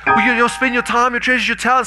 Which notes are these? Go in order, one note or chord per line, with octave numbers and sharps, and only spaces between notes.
G5 A#5 D#6 G6 G#6 D7